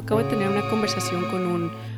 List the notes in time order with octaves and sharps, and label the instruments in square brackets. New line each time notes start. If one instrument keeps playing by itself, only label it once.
[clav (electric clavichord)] C#3 [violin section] F#4 C#5 D7 [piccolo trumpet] D#6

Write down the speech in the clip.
Acabo de tener una conversación con un,